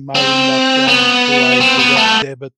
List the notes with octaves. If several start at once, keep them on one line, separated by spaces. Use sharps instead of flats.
C4
B3
C4
B3
A3